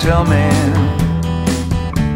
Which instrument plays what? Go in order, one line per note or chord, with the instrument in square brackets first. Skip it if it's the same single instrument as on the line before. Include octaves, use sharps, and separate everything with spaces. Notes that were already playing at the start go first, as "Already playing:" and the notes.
Already playing: [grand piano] D4 E4
[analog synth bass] E2
[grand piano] D4
[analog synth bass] G2
[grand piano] C4
B3
[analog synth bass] G2
[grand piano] A3
[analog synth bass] G2
F#2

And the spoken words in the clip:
tell me.